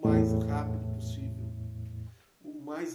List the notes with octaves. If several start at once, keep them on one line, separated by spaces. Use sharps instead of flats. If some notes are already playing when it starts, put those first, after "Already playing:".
E2 A2